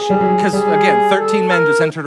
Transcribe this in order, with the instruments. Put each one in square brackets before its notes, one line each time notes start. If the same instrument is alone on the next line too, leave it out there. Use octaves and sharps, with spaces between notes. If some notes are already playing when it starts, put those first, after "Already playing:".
Already playing: [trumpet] G#4
[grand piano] G3
F#3
[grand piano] G3 [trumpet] G#4
[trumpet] A4
A#4